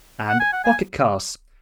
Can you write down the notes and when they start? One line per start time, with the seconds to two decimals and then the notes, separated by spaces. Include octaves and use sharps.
0.29 F#5
0.40 G#5
0.53 F#5
0.64 G#5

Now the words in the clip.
and Pocket Casts.